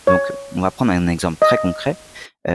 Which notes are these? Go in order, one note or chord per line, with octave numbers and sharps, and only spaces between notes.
C#5
D#5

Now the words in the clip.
Donc, on va prendre un exemple très concret.